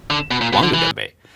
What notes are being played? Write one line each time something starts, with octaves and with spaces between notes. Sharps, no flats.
D3
B2
A#2
B2
D3
E3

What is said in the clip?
网友认为，